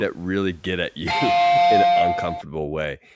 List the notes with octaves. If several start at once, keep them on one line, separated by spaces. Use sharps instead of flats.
F5 A5